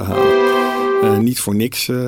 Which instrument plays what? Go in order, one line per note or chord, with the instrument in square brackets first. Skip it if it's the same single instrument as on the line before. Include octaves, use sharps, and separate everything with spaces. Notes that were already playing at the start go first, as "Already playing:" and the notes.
[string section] B3 E4 C5 [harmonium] G4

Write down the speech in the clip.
halen. Niet voor niks